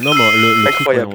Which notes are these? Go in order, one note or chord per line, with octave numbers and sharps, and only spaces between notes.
E6 C7 D#7 G7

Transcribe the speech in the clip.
Non, mais le le truc, ouais, Incroyable.